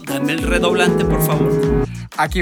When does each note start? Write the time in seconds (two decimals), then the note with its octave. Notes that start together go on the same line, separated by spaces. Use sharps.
0.09 C#4
0.20 B3
0.42 A3
0.55 F#3
0.65 G#3
0.87 E3
1.10 D#3
1.40 C#3
1.70 B2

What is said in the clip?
dame el redoblante, por favor. Aquí